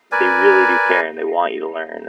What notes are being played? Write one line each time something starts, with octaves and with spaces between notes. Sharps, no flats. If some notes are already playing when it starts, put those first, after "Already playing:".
A#4 B4 D5 G#5